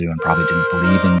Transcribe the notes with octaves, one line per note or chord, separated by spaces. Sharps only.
A#4 C5 F6
D#4 D5